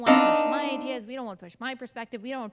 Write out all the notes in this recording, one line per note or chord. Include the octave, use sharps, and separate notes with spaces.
B3 C4 D4 D#4 D#5 F5